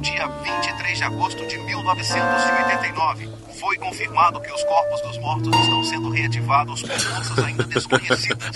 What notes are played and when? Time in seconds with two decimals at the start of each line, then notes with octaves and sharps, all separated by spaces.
0.02 D4
0.47 D4 F4 G#5 A#5
0.69 A#5
2.09 A#3 B3 C#4 C5 A5
4.52 D5
5.31 E4
5.53 A#5